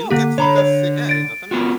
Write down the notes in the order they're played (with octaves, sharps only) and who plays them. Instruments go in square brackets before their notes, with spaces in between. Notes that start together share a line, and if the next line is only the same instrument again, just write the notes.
[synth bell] D3 A#3 G4
[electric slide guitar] D3 [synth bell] C#5 A#5 B5
[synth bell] C#5
A6 D7
[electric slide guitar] B3 F4 F#4